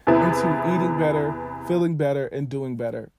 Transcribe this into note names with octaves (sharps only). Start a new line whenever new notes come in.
E2 C3 B3 E4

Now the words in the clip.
into eating better, feeling better, and doing better.